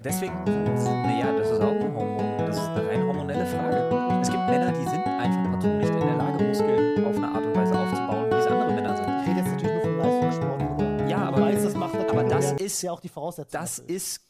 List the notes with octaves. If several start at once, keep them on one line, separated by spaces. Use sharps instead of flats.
F#3
E2
G#3
B2
F#4
C#4
A3
E2
G#3
D3
B3
G#3
E3
E4
A3
F#3
F#2
B3
E3
F#4
B3
F#3
F#4
B3
E3
F#4
C#4
F#3
F#2
G#3
E3
D3
C#4
G#3
A4
D4
G#3
D4
A3
F#3
F#4
C#4
A3
F#4
B3
G#3
F#4
C#4
F#3
C#3
A3
E3
B3
E3
C#3
D2
G#3
C#3
C#4
G#3
C#3
E4
A3
B2
C#3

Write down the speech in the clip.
Deswegen, naja, das ist auch eine Hormon, das ist eine rein hormonelle Frage. Richtig. Es gibt Männer, die sind einfach partout nicht in der Lage, Muskeln auf eine Art und Weise aufzubauen, wie es andere Männer sind. Ich rede jetzt natürlich nur vom Leistungssport, wo du, Ja, wo aber du weißt, wir- das macht natürlich aber nur das der, ist- der auch die Voraussetzungen Das dafür ist